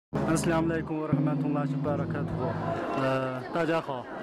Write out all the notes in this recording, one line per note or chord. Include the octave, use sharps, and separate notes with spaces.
D#2 C#3 G#3
D3 E3 C4 C#4
G#1 B2 E3